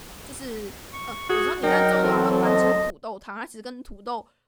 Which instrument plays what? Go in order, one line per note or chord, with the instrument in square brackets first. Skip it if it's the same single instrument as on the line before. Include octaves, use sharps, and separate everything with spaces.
[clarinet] C#6
[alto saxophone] F#4 [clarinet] G#4
[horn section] F#3 [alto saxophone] D#4 [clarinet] A#4 [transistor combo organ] G5
[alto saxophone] E3 [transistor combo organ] C4 A4
[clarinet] D#5